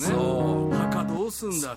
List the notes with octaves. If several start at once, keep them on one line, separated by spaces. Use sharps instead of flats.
F#2 D#3 F#3
F#2 D#3 F#3
C#3 G#3 C#4